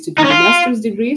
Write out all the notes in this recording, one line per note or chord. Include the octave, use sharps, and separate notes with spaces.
D#4
C#4
F4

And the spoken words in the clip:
to do the master's degree.